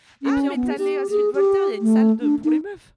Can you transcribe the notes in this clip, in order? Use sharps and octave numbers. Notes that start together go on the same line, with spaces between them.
C#4
B3
G4
G#4
G4
A3
D4
D#4